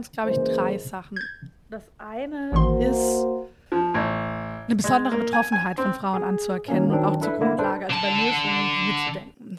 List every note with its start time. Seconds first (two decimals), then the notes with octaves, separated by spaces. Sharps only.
0.25 F#2 C#3 E3 G#3 A#3 C5
1.16 G6 G#6
2.52 A1 D#3 A#3 F#4 C5 C6
3.72 F3
3.94 A1
4.84 G#3
5.12 A#3
5.33 G#5
5.52 G#5
5.78 C4
6.14 G#4
6.68 D#3 F#3 A#3 C#4
6.89 D#3 F#3 C4 D4
7.21 D4 E4 A4 B4 E5
7.41 D3 A#3 E4
7.58 D4 A4 B4 C5
7.91 D3 A5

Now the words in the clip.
es, glaube ich, drei Sachen. Das eine ist eine besondere Betroffenheit von Frauen anzuerkennen und auch zur Grundlage, also bei Lösungen, die mitzudenken.